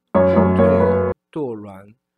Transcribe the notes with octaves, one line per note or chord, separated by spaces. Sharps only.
F#2 C#5
F#2
A#3 C#5
A#3 B4